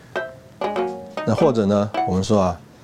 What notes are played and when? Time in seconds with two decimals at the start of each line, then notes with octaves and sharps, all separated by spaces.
0.16 C5 E5
0.61 G#3 D4
0.76 F#3 A#3 C#4
1.17 D#4
1.38 A3 B3 D5
1.94 E4 F#5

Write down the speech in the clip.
那或者呢，我们说啊，